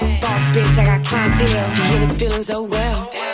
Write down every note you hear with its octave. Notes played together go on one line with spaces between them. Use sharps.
B2
C#3
A2
A2
A2
G#2
A2
D3
D3